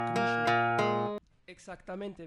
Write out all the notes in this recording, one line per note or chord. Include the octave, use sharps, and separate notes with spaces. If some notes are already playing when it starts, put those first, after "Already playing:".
Already playing: A#2
A#3
A#2
G#3